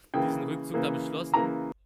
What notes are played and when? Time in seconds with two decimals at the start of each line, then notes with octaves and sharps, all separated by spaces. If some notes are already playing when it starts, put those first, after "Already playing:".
0.14 C#3 E3 A#3 G5
0.74 C#3 E3 A#3
1.34 C#3 E3 A#3 A#5